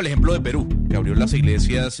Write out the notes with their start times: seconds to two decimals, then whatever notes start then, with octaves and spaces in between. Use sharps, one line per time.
0.17 E1
0.31 D1
0.45 E1
0.58 E3
0.71 D#1
0.90 A1
1.04 D#2
1.16 A3
1.31 D3
1.43 F2
1.58 D#1
1.74 F#1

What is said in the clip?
el ejemplo de Perú, que abrió las iglesias